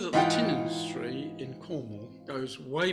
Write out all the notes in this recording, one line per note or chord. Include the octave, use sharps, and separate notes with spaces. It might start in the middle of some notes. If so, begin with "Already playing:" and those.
G#2 E3 D#4 F4 F#5 G5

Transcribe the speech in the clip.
that the tin industry in Cornwall goes way